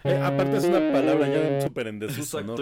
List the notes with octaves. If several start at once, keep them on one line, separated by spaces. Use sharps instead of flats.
C#3
F3
D#3
C#3
D#3
C#3
D#3
C#3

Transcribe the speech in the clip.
Eh, aparte es una palabra ya de súper en desuso, Exacto.